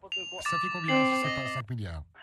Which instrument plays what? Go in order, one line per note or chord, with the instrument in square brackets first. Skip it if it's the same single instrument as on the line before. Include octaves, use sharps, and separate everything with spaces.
[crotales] F7
D6 A6
[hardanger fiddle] C4 [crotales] C7 F#7
[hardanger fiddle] D#5